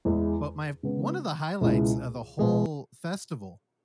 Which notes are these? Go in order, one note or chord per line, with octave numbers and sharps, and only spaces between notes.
E2 E3 G#3 E4
C#3 G#3 B3
C#2 B2 G#3 E4
B2 G#3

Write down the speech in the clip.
But my one of the highlights of the whole festival